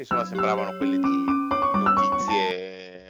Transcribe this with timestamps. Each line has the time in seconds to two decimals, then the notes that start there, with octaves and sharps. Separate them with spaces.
0.11 F#3 E6
0.35 G4 E6
0.58 C#5
0.81 C#4
1.04 C#4 D6
1.28 C#4 D6
1.51 C#5 D6
1.62 C#6
1.74 G3 D6
1.86 E6
1.97 C#5 C#6
2.12 C#6
2.20 G3
2.28 A5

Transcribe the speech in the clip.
insomma sembravano quelle di notizie